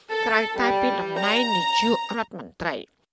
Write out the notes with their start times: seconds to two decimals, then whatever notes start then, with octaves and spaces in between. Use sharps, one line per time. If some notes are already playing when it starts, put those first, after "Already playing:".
0.11 A4
0.60 G3
1.19 A#5